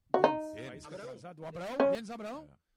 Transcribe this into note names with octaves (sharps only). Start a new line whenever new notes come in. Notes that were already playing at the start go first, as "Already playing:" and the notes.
F#4
D#4
C#4